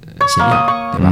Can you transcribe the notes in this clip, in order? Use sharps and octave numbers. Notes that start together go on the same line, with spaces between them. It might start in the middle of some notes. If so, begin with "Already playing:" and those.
C#5
A#3
D#6
C#6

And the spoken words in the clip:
咸阳，对吧？